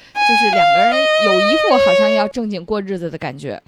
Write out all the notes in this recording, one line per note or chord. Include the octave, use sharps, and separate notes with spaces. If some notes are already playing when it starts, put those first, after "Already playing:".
G#5
F5
D#5
C#5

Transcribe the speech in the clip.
就是两个人有一副好像要正经过日子的感觉。